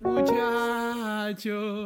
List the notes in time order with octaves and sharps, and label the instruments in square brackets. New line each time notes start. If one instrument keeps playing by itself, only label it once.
[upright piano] F#4
C#4
A#4